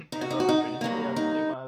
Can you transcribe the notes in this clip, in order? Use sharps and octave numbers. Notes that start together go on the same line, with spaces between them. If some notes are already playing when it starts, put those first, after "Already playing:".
D#4
F#4
D#4
F#4
D#4
G2 F#3 A#3
D#4